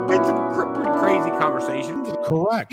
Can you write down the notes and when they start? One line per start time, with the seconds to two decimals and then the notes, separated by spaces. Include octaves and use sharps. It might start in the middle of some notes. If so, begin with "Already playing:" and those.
Already playing: A#2 F#3 B3 F#4
0.08 C#4 E4
0.75 C#4
0.84 D4
0.93 E4
1.03 D4 F#4